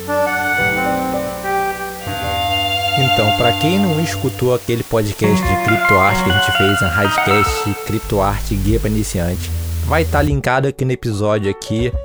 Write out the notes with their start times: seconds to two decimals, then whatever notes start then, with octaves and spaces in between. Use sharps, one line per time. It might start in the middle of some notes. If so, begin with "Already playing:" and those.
0.08 D4
0.27 F#5
0.76 C4
1.44 G4
2.06 G2 F5
5.24 F#3
5.43 F4
5.68 F5
5.85 C6
6.09 F#3
6.30 F#5
6.55 F5
6.69 F6
7.05 D#4
7.18 F#5
7.31 E6
7.46 A4
8.03 G1
9.35 E2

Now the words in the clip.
Então, para quem não escutou aquele podcast de criptoarte que a gente fez, a Radcast Criptoarte Guia para Iniciante, vai estar tá linkado aqui no episódio aqui.